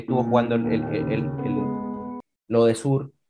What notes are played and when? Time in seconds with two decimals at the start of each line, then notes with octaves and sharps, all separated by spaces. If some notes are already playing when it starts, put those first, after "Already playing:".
0.08 A#2
0.27 A#3
0.45 A#2
0.64 D#2
0.83 D#2
1.01 C#3
1.20 C#3
1.38 B3
1.56 G#3
1.75 B3
1.94 B3